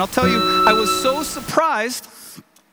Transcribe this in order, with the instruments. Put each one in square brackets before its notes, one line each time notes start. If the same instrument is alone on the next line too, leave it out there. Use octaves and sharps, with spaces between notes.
[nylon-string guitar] F#3 D#4 [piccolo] E6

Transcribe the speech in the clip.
I'll tell you, I was so surprised